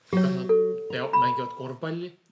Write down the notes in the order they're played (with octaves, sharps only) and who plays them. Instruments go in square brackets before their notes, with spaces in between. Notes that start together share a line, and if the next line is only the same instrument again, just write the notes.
[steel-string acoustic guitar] F#3 [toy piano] G4 C#5
[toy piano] A4
[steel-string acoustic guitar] A#5
[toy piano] B5